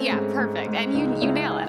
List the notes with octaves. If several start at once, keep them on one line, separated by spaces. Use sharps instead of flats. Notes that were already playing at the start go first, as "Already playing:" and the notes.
Already playing: A3 C4 C#4
G#2
G#2
G#2
C#2 D#4
C#2 E4
G#4